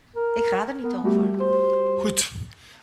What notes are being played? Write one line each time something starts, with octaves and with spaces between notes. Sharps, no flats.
A#4
B3 A#4
G3 A3 F#4 G4
C5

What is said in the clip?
Ik ga er niet over. Goed,